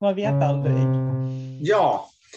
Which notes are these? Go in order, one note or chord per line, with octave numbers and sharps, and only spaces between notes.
C#3
C3